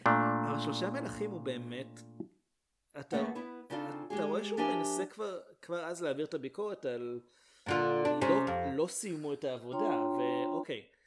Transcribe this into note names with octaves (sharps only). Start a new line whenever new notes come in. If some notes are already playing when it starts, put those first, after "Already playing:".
A#2 A3 D4
E2 C#3 A3 A#3 F#5
B3 E4 B4
C#3 C4 D4 D#4 F4 A4
G#3 G4 G#4
F3 D4 G4 A#4 E5 G#5
A#2 D3 F4
D4
C3 C#4
F2
D4 F4 C#5 G5 A#5 C6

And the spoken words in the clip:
אבל שלושה מלכים הוא באמת אתה אתה רואה שהוא מנסה כבר כבר אז להעביר את הביקורת על לא לא סיימו את העבודה ואוקיי